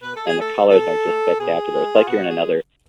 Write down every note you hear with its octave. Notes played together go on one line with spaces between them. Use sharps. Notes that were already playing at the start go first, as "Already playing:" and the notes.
B2 B4
A4
G#4
A3 A4
B2 A4
A3
B2 G#4
G#3
F4
B2 F#4
G#4
G#3